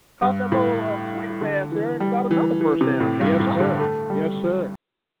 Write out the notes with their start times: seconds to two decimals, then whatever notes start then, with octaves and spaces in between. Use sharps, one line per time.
0.22 G2
0.52 A2
1.41 D3
1.72 E3
2.00 G3
2.31 E3
2.61 E3
2.81 C3
3.00 A2
3.21 G2
3.39 A2
3.60 D3
3.79 A3
4.10 G3